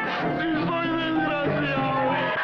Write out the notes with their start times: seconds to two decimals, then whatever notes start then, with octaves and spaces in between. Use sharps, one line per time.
0.23 E3 F5
0.54 C3
0.84 C3
1.16 E3 G5
1.46 D2
1.77 C3
1.97 G#5
2.07 F3 A5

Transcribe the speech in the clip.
¡Si soy desgraciado!